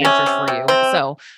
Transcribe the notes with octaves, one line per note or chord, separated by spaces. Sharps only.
C3 C#4
C3
C3
C3 C4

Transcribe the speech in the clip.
answers for you so